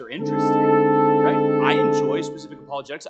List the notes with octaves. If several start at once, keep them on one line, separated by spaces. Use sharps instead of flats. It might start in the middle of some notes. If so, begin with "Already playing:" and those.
D3 G#3 C4 D#4 A4